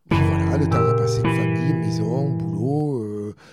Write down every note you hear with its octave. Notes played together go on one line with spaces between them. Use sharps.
F#1 E3
A#2 G4 E6
E3